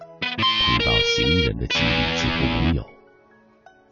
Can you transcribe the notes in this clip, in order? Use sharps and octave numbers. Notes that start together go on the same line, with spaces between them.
B3
A2 C6
A#4
E2 B4